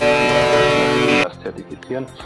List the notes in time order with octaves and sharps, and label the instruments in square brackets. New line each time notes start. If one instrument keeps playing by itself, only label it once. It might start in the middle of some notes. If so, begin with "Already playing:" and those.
Already playing: [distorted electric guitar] B2 [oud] D3
[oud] D3
E3
D3
[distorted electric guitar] B2